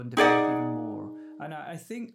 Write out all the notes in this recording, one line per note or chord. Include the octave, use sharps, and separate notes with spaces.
D#4 G#4 D5 F#5